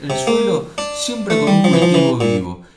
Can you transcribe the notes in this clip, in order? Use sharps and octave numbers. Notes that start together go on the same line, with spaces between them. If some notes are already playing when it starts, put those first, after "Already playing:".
C3
A#3
D4
A3
G3
F3
E3
F3
E3
A#2